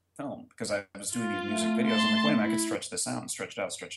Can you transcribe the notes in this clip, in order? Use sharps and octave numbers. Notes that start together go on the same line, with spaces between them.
F4
A3
A5 C6
E4